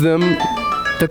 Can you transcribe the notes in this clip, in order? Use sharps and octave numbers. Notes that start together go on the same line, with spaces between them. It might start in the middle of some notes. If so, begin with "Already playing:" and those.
E4
A5
D5
E6
C#5